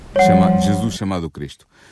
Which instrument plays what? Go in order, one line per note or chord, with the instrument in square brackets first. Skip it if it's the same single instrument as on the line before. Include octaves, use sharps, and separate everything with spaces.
[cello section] F3 G3 [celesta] C#5 F#5